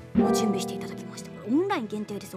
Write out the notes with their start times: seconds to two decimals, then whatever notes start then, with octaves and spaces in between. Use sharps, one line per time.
0.15 G3 A#3 B3 G4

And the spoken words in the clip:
も準備していただきました。これオンライン限定です。